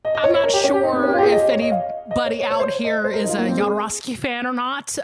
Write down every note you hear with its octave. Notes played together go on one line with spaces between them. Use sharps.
D#5
D#5
C#5
C#5
A#4
G4
C#4
G4
D#4
C4
C#4
G4
F4
G4
G#4
D#5
D#5
C#5
D#5
F5
D#5
C#5
C#5
C#5
C5
D#5
C5
A#4
D#4
F4
A#3
C4
G#4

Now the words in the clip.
I'm not sure if anybody out here is a Jodorowsky fan or not.